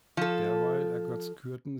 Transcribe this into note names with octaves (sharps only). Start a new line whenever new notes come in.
F3 A4